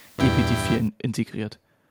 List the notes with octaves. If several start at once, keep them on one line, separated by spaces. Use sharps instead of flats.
E2 G2 A#2 E4 G5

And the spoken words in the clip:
GPT-4 in integriert.